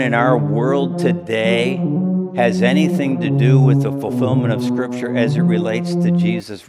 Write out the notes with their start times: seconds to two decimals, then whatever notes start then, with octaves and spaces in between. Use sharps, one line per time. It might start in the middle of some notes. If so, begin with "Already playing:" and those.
Already playing: C#3
0.26 D3
0.69 F3
0.90 F3
1.44 F#3
1.55 F3
1.65 F#3
1.75 F3
1.85 D3
1.96 F#3
2.72 F#3
2.83 F3
2.96 D3
3.11 F3
3.25 C#3
4.11 B2
4.25 A2
4.32 C#3
4.39 B2
5.27 D3
5.38 F3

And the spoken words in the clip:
in our world today has anything to do with the fulfillment of Scripture as it relates to Jesus'